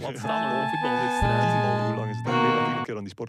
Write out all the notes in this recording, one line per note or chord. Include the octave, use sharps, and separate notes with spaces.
A3 G#5 A5
B3
A#2 G#3
B2 D#3 A#3 F#4